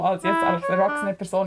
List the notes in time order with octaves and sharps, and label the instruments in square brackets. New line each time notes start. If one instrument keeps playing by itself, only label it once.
[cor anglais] E4
C#5
D4